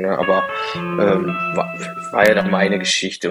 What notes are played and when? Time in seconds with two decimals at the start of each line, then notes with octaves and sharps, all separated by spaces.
0.23 C#5
0.49 A4
0.75 F3
1.28 E5
2.22 F#3